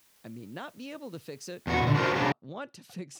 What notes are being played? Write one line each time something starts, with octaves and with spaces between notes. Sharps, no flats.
E2 F#4
B2 D3
D4 F#4 A#4 C5
C#3 F#3 D4